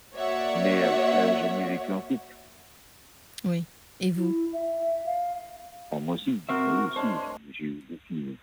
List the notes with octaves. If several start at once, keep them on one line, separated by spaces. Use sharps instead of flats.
A#3 F#4 C#5 D5 E5 F#5
E4
E5
F5
C4 F#4 A#4 C5 E5
G#3 D4 C5 C#5